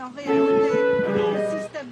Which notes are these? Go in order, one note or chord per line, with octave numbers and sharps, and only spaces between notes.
C#4 A4
B4
G3 G#4
D#5